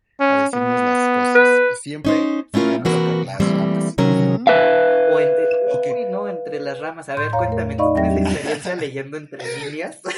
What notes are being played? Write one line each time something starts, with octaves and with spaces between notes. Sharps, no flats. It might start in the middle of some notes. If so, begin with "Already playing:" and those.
C#4
B3
B4
C#4 D#4 C5
A3 C#4 E4 F4 A#4
E3 A#3 C4 F#4 A#4 B4
E3 G3 A3 A#3 C4
C3 D#3 F#3 C#4 A#4
B4 E5 F5
A2 C6 G6
E2 A2 C#5 F5 A#5
A3 A#4
D#4 D5 D#5 F5 B5 C#6
E2 F#3 C4 E5 G5 A#6
G3 D4 G4